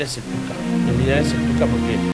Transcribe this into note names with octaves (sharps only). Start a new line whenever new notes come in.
D#3 F#3 C4
F3 A#3 D#4
D#2 C#3 G#3
C3 D#3 A#3 D#4 A#4
D#2 D#3 A#3
F3 C4 F4 A#4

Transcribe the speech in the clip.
es el Tuca. El ideal es el Tuca porque